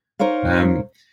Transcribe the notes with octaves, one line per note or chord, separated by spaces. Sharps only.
D#4 A#4 C5 C#5 F5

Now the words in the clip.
Um,